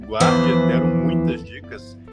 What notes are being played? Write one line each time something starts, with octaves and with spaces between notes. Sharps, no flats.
E2 E3 F3 B4 C5